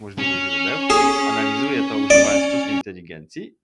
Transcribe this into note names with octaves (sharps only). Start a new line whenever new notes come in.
C#4
G#4
D5